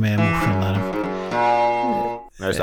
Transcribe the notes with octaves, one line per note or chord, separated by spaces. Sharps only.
E3
G#2
F#2
F#2
G#2
F#2
A#2